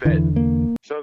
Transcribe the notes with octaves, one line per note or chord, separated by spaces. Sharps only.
E2 D3 E3
A#3